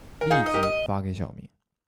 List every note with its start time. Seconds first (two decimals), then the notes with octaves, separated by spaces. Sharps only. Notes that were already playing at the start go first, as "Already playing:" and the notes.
0.21 A#4
0.30 D#4 F4 G#4
0.46 D#5
0.54 G4 A#4
0.63 D#5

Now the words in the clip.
立即发给小明，